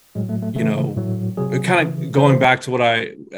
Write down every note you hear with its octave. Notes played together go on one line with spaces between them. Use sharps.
A2 F#3 G#3
A3
A3
C#3 E3 A3
A2 F#3
C3 F#3 G#4
C#3 E3
C#3 E3 C5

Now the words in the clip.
you know kind of going back to what i